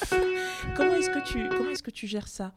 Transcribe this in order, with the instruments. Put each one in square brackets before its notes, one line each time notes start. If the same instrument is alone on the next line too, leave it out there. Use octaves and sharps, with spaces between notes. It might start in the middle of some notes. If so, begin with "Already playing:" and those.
[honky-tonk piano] F#4
F#4
F#4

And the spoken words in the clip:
comment est-ce que, tu- est-ce que tu gères ça?